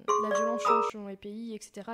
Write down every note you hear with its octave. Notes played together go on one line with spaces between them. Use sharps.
G#4 C6 C#6
D5 C#6
G#4 A#4 A#5 B5 D#6